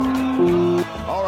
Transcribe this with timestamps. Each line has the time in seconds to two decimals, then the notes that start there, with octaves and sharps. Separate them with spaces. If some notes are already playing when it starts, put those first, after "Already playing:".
Already playing: C4
0.39 F3